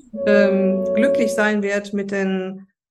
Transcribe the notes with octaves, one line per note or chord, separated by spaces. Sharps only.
F#2 A3 B3 C#5